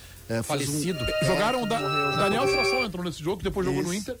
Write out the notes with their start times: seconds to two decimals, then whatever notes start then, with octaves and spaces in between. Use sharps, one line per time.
0.93 D#5 F6
1.76 G4 E6
2.44 C#5 D7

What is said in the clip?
É, Falecido. é, Jogaram que da, Daniel. Frasson entrou nesse jogo, que depois jogou no Isso, Inter.